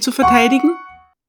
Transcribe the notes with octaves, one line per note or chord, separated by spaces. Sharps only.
F#5 C#6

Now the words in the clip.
zu verteidigen?